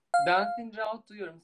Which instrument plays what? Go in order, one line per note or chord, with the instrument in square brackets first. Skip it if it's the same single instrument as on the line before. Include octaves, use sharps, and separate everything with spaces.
[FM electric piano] F5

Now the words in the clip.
Ben seni rahat duyuyorum.